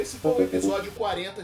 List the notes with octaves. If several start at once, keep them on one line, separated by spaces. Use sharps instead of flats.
D#3
F#2
F#2
G2